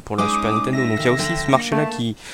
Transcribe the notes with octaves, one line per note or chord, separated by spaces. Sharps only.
G#3 C#4 D#4 D6 D#6
E5 A#6
D2 D#3
F2 D3 G5
A#3
A3 A5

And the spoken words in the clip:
pour la Super Nintendo. Donc il y a aussi ce marché-là qui,